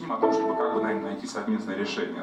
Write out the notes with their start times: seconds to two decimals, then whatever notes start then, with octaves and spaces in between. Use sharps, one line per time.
0.22 E4 A4